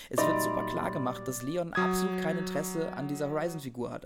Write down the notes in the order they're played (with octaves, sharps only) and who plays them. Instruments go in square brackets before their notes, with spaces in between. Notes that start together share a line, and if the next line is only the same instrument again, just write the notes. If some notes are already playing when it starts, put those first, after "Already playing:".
[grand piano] A#2 F#3 G3 [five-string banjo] D#4 [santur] D5 [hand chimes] E5 B5 C6
[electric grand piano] F#3 D#6 G#6